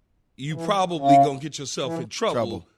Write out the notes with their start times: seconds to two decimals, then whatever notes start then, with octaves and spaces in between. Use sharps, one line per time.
0.52 E3
0.96 C#3
1.83 E3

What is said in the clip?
you probably gonna get yourself in trouble, Trouble.